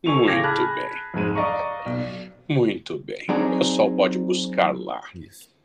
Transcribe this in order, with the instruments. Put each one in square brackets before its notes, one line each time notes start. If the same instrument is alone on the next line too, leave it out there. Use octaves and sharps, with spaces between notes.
[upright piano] A4 G#5 C#6 F7
A2 C#3 G5 D6 G#6 A#6
G#4 A5 B5 F6 F#6 G#6
F2 G#2 G#3 D#7
D5 D#5 F5 A#5 C#6
B1 D5
[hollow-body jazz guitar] F#3 C4 D4 D#4 G#4 D5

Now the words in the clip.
Muito bem. Muito bem. O pessoal pode buscar lá, Isso.